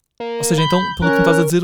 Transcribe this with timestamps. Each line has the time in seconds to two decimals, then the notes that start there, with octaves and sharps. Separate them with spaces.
0.20 A#3
0.58 B5 G6
1.02 C#4 A#4 F#6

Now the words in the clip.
ou seja, então, pelo que me estás a dizer,